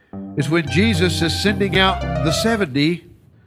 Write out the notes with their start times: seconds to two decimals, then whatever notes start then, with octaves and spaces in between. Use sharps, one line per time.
0.13 G2
0.41 E3
0.67 F#2 G5
0.94 D#3 F#3
1.21 F2 G5
1.47 C3 D#3
1.75 C2 F#5
1.89 F5
2.01 C3 E3 D5
2.15 D#5
2.28 F2 E5